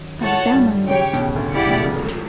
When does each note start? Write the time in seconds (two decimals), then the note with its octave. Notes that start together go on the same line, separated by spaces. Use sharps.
0.22 A2 A3 F#4 C#5 F#5 A5
0.54 G2 G3
0.87 C#3 G4 C#5 G5
1.13 B2
1.19 C#3
1.36 D2 D3
1.52 C#3 E4 G4 D5 F#5
1.68 B2
1.84 C#3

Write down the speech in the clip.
par Vernon Deck.